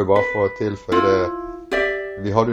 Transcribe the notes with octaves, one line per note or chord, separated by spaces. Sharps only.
B4
E4 F4
G4 D5 E5